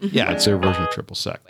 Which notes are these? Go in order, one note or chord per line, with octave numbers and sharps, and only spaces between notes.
F2 G#3 D4
G#4 B4 D#5 A5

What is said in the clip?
Yeah, it's their version of triple sec.